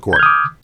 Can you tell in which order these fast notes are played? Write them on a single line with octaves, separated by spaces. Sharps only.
G6 G#6 F6 D#6 D6